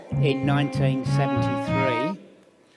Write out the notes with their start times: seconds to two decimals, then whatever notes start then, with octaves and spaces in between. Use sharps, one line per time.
0.11 C#3 G3 A#3 C4
0.43 C#3 G3 A#3
0.74 C#3 G3 A#3
1.05 C#3 G3 A#3 C#4
1.36 A#2 F3 G#3 C4
1.67 A#2 F3 G#3 C4 D#4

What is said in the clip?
in 1973,